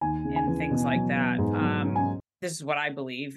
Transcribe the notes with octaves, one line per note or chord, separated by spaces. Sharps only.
D#2 G#5
C#3
G#5
E3
B2
F#3
B3
G#2
F#3
C#4
G#5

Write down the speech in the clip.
and things like that. Um, this is what I believe.